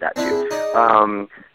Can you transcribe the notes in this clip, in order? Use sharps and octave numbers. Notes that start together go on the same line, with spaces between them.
C4 D4 E4
G#4
D#4 D5